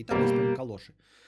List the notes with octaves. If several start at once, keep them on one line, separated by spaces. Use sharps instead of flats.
B2 G3 A#3